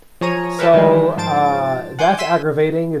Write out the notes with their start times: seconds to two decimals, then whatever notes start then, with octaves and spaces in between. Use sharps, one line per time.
0.21 F3 G#4 C#5 A#5 D#7
0.59 A#4 B4 C#5 E5 G5 A5
0.74 D#3 F3 G3 G#3
1.17 G#2 F3 C5 A5 A6 D7
1.99 F#5 G#5 C6 D6 G6
2.18 E5 C6 E6 B6 D#7 E7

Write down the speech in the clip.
So uh, that's aggravating.